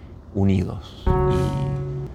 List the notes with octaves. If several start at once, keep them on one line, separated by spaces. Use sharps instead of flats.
C#3 F#3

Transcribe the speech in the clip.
unidos y